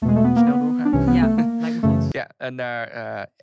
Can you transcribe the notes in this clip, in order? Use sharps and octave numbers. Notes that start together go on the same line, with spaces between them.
E2 B2 G#3 A3
A3
B3
A#3
B3
D4
C2 C3 E3 C#4
B3
A3
A#3
F#2 C#3 E3 A3